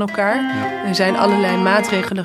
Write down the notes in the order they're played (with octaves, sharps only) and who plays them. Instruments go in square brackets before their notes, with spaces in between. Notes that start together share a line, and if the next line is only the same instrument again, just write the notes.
[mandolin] E4
[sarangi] C4
[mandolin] E4
G4
F4
[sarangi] A#3 [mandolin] F4
[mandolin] G#4
[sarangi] A#3 [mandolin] A#4
[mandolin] G#4
A#4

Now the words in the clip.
elkaar. Ja. En er zijn allerlei maatregelen